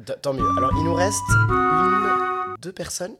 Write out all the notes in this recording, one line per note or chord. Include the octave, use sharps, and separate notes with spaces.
F#2 C#4 D6
G2 C#4 B5
A2 D3 F6
C4 F#4 D#6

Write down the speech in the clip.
D- Tant mieux. Alors, il nous reste une, deux personnes.